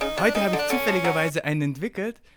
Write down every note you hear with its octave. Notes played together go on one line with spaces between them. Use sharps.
C#3 D#4
C3 D4
C#3 D#4
D#4
D3
D4
D3 C#4
F3
F#3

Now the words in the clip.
heute habe ich zufälligerweise einen entwickelt